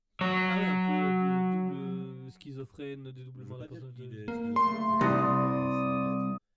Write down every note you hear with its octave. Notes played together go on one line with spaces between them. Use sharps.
F#3 C#5
A#3
C#3 F#3 A3 C6
C2 G3 D5 D#6